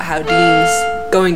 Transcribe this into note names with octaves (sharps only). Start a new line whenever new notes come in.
A4 F5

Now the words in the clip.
how Dean's going